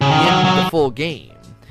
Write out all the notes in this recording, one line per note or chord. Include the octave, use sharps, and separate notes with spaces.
C#3
D#3
F#3
F#3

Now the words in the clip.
in the full game.